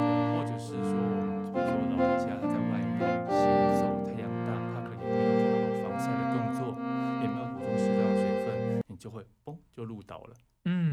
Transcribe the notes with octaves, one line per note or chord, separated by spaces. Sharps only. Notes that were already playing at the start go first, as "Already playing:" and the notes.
Already playing: A#2 A#3 D4
G2 D3 A#3
F2 C3 A#3 C4 F4
C4 F4
A#2 F3 A#3 D4
C4 F4
F2 C3 G3 A#3 D4 G4
A#2 F3 A#3
A#2 G3 A#3 G4 C5
C3 A#3
C3 A#3
G2 G3 A#3 G4 C5
A#2 G3 A#3